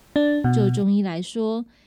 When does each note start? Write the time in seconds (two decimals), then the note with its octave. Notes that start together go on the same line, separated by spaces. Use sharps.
0.16 D4
0.44 B2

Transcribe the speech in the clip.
就中医来说，